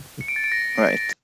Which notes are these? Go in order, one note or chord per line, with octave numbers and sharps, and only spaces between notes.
C#7
D7
A6
D7
A#6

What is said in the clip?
Right.